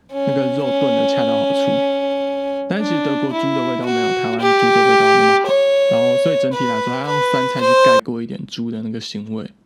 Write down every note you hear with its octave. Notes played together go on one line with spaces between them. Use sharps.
C#4
C#4
D4
E4
F#4
G4
C#5
B4
B4
C5